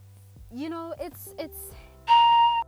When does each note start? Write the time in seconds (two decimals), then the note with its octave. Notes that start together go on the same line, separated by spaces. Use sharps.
2.08 A#5